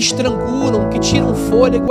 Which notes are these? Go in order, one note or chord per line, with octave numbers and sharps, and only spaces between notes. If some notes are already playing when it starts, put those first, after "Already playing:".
Already playing: E3
A2 B4
A1 A4
B4
A1
B4
A2 B4
C#5
A1
B4
E3 F#4
A1 E4
A3 E4
C#4
B1
C#4
B1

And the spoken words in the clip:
estrangulam, que tiram fôlego